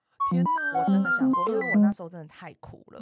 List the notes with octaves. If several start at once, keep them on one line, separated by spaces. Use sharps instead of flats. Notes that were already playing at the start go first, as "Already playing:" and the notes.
C#6
F3
B5
G6
F#5
G3
F6
C4
C6
A4
B6
G#3